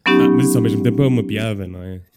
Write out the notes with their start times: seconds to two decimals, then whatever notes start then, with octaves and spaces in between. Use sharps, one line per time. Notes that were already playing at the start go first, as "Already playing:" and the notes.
0.06 F#3 B3 C#4 D#4 G4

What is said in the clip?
Ah, mas isso ao mesmo tempo é uma piada, não é?